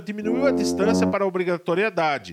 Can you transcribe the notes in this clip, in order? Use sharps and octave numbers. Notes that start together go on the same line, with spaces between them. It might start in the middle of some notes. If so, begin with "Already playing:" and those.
F2
F#2